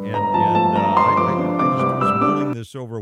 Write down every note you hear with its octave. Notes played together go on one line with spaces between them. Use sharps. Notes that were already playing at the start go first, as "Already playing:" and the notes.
Already playing: G2
G1 A#5
F3 A5
A3 A5
G2 A#5
G1 C6
F3 D6
D4
C3 D6
C2 D6
G3 E6
D4 D6